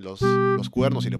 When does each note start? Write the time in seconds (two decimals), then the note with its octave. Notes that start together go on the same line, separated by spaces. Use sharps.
0.21 B2 G3 B3 G4
0.77 B2 F#3 B3